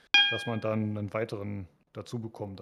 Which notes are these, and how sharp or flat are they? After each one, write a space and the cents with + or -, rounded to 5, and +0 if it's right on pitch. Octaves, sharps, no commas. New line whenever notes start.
G#5 -45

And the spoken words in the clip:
dass man dann einen weiteren dazu bekommt.